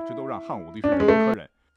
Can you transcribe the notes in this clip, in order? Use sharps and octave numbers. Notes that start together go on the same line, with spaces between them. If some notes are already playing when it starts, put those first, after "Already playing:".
Already playing: E4
D4
C#4
G#3
A3